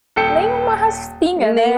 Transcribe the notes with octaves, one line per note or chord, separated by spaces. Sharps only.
D#1 A4 G5 C#7